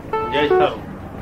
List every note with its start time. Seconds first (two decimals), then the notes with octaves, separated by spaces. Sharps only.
0.13 A4
0.50 F#4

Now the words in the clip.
સારું